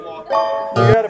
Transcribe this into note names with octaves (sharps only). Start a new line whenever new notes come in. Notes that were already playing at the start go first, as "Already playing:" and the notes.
Already playing: A4
C#5 E5 A5 C#6
A#2 A4